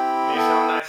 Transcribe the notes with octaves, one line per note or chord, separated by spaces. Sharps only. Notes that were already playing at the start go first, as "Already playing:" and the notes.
Already playing: C4 E4 G4 G5 B5
B3 E4 A4